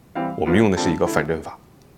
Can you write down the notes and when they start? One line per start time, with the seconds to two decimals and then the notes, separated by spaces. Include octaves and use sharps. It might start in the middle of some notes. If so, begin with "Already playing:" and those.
0.15 E3 G3 C4 F5
0.46 F3 B3 D4 F4
0.77 D3 G3 C4 F4 A5
1.06 D3 A3 E4